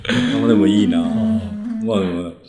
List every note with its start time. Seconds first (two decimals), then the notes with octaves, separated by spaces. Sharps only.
0.09 B3
0.29 C#4
0.49 D#4
0.80 B3
1.05 G#3
1.10 A3
1.40 G#3
1.65 B3
1.70 A3